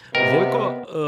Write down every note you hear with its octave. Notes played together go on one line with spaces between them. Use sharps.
C3 B3 A#4 D#5 G5